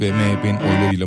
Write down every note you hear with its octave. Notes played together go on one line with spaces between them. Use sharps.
D3
B2
A2 D#3 D4